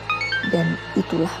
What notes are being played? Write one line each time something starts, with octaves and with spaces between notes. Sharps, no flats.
D#6
C#7
G6
A6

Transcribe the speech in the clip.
Dan itulah